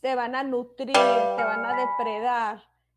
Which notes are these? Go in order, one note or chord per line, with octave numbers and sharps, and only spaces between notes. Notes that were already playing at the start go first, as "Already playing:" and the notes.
G3 B4 E5 F5
G#5 F6 C#7
G#5 B5 B6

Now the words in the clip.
te van a nutrir, te van a depredar